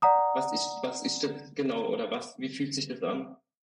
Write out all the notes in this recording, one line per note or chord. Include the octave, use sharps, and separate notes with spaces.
D5 F#5 A#5 D#6